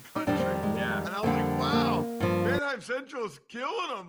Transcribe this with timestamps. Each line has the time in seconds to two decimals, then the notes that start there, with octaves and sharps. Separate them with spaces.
0.16 D#4
0.27 F2 D#3 G3 D4
0.39 C4
0.63 G#3
0.75 G#3
1.23 F2 D3 G3 A#3
1.72 A#3
2.20 G2 F3